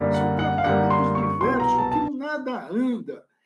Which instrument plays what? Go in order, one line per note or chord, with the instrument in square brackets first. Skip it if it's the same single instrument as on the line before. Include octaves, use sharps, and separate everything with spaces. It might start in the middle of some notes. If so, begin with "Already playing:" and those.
Already playing: [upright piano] F#2 D3 G3 A#3
F#5
F#5
F5
F#2 D3 G3 A#3 F#5
C6
C#6
C2 B2 F#3 C6
A#5
A5
A5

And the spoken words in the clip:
São tratamentos diversos, aquilo nada anda.